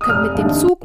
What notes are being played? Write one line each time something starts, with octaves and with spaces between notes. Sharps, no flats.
D#6
F1 F6
D#2 D#3 A3 D4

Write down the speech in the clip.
könnt mit dem Zug